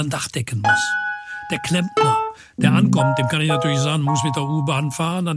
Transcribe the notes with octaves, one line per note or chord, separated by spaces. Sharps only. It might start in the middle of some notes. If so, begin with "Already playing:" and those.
G#5 F#6
A4 A5
C3 F#3 G3 B3
D#5 G#5 A#5 F6
B4 E5 G#5 D#6
F5 G#5 A#5 C#6